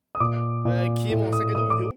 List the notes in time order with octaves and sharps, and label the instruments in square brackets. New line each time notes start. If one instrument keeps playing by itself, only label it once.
[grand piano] D#6
A#2 D6
A#2
A2
D#6
A2 D#6
D6